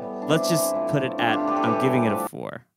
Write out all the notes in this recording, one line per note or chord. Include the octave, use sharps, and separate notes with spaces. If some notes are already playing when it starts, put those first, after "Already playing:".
Already playing: A2 E3 G3 A3 B3
D4
A2 E3 A3 C4 E4
A2 F3 A3
D3 A3 D4 F4
E4 G4
G4 B4
A4
A2 E3 G3 G4 B4
A2 F3 A3